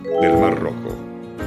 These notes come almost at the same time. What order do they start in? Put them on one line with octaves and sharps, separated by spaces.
B4 G#4 E5 G5 E4